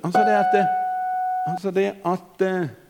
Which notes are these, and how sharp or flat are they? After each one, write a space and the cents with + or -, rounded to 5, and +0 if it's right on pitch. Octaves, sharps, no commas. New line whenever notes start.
F#5 +0